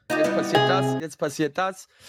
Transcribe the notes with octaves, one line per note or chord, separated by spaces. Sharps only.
D#4 F4 G4
G3 B3 E4
C3 G#4